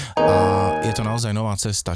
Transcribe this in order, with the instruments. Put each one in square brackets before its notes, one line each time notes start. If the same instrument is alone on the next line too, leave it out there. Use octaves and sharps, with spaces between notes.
[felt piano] D#2 A#3 [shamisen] D#4 [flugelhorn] G#5